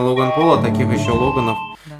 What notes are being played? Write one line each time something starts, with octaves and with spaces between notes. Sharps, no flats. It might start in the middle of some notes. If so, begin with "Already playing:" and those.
D#5 G5 C#6
G#2 C#3 F#3 A3 D4
A5 C6